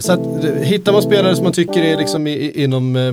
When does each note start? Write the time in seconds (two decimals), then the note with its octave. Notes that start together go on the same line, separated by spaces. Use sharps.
0.04 C3 E3 A3
0.86 C3 E3 A3
1.68 G3 D4 G4